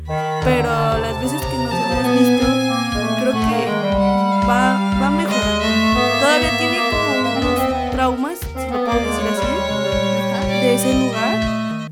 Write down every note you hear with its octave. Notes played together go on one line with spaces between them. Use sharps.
D#3 B5
D3 A#5
D#3
D3 A5
C3
C3
C#3
C3 A#5
F3 A5
F#3
F3
B3 G#5
C4
A#3
G#3
A3
A3 F#5
A#3
G#3 G5
G3
F#5
F5
G3
G#3 D#5
A3 E5
B3
A#3
B3
A#3
B3
A#3
G#3
G#3
A#3 E5
C4
B3
C4 D#5
B3
A#4
C4
B3
A#3 D5
G#3
G#3 C#5
G3
G3
G#3
G3
D5
D#5
A3 E5
D#5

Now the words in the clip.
pero las veces que nos hemos visto, creo que va, va mejorando. Todavía tiene como unos traumas, si lo puedo decir así, de ese lugar,